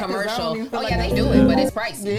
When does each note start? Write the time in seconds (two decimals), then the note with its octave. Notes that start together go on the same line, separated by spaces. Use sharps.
0.89 B1 A#2 F3 A5
1.11 B1 C3 G#3 A3 B4 D5
1.33 F#3 G#3 B3 C4 G#4 C5
1.54 D4 C5 F5 G5 A#5